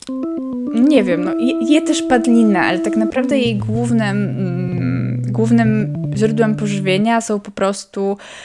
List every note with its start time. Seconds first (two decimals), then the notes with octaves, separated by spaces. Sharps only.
0.09 C4
0.23 E4
0.37 C4
0.53 B3
0.67 D4
0.82 C4
0.96 B3
1.11 D4
1.25 E4
3.16 B3
3.31 A3
3.45 B2
3.60 A2
3.75 B2
3.89 C3
4.72 C3
4.78 B2
5.65 C3
5.80 D3
5.95 E3
6.04 D3
6.15 C3
6.25 D3